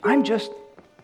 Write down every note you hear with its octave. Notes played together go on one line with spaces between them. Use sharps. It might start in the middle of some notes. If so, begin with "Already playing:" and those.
G#4 C#5 A5 A#5